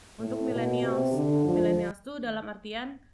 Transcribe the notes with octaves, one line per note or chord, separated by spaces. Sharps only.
A2
B2
C3
D3
F3